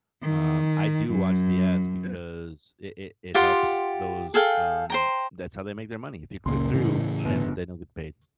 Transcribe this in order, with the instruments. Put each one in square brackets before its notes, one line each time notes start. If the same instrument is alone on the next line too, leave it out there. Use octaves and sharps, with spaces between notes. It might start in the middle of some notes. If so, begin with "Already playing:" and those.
[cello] D#3
F#2
[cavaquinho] F4 G4 F#5 C6
G#4 A4 F5 G5
C5 G5 A#5
[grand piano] F#1 C6 [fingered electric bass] C#2 A#2
[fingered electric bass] A2 C#3 E3
[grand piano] G1